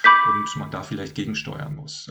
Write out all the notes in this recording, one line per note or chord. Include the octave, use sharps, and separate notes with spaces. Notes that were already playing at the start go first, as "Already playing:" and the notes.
B5 D6 G6 B6